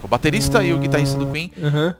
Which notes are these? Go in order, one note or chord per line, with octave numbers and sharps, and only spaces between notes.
C#3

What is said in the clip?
O baterista e o guitarrista do Queen Uhum.